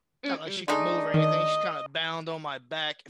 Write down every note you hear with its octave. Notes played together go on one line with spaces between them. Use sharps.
G#3 A3 D4 D#4
D#3 D#5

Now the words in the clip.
Not like she can move or anything. She's kind of bound on my back.